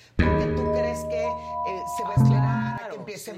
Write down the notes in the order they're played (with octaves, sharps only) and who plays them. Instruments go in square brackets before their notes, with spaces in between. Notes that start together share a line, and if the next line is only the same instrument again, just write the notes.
[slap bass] D#2 [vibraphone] G#4 D#5 B5
[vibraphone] D#5
F5 B5
[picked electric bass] C3 A3